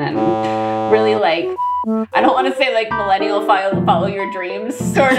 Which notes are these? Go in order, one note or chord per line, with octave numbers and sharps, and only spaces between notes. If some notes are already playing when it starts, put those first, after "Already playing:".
A2
F#4
B5
A3
C5
F#4
C5
C#2 A#5 B5 D6 G6
D#4 G4 A4 E5
G2 C3 E3 F#3 A#3 F4
B5
B4
E2 B2 F3 F#3 A3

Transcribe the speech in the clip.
and really like I don't want to say like millennial follow, follow your dreams sort